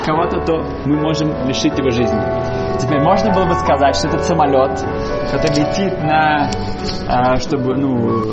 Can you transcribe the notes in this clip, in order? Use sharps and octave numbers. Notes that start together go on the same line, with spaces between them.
B4
D2 F#4 A4
C#3
E3 A4 C#5
A3
E2 F#4 A4
E4 G4
B2
E4 G4
G3
F#4
E2 C#5 E5
E5 G5
E2 F#5 A5
A5 C#6
C#3 G5 B5
B4 D5
G3 A4 C#5
C#4 G4 B4
C#2 A4 C#5
C#5
B4 D5
B2
C#5 E5
F#3 D5 F#5
C#2 E5 G5
G2 F#5 A5
F#3
B3
D4
G2
C#6